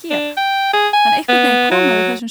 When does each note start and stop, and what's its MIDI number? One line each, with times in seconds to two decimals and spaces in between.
0.10 0.30 62
0.37 0.70 79
0.73 0.88 68
0.93 1.16 80
1.29 1.67 59
1.71 2.14 54